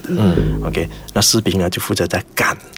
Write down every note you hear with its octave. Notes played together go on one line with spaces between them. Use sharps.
G#1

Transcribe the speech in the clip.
的。嗯。OK，那士兵呢就负责在赶，